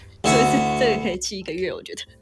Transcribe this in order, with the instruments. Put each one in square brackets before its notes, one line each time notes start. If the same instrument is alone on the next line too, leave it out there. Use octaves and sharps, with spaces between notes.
[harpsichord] D2 E4 F#4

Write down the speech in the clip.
这这这个可以气一个月，我觉得。